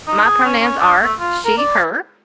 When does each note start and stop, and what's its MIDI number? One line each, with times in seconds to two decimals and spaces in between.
0.07 0.21 63
0.25 0.45 68
0.45 0.57 61
0.60 0.76 61
0.78 0.95 62
1.02 1.13 57
1.20 1.38 65
1.45 1.56 70
1.58 1.76 74